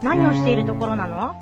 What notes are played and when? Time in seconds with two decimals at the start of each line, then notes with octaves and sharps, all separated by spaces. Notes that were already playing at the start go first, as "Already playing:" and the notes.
0.12 C#3
0.58 A2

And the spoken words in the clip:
何をしているところなの？